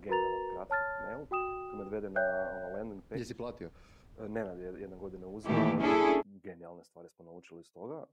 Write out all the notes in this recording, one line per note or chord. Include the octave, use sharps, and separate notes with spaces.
F#4 A#4 B4 A#5 A6 F7
C#5 A5 F6 A6
F#4 G5 D#6 E7
C#5 E5 G5 F#6 G6
A#2 D#3 E3 A3 E4 G4
C#4 D4 E4 G#4 A4